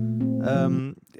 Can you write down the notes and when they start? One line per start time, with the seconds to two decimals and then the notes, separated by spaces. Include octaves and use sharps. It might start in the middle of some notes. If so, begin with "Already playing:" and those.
Already playing: A#2 A3
0.21 C4
0.55 F3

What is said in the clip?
Ähm,